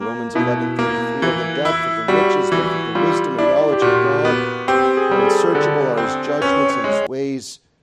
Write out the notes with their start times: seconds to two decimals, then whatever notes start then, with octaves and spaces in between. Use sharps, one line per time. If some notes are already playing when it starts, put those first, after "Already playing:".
Already playing: A#3
0.35 B2 E4
0.79 A#3
1.22 E3
1.65 E4
2.08 G3 F#4
2.52 E3
2.95 G3 F4
3.38 D4 E4
3.73 G4
3.82 A#2 F#4
4.25 B3
4.68 C4 G4
4.97 G#4
5.11 G3
5.19 G#4
5.26 A4
5.55 D3 A4
5.97 C4
6.41 C#4 B4
6.70 C#5
6.84 G#3